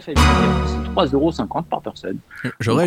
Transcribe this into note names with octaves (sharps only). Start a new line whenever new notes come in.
D2 F#3 A#3 F#5 B5 D#6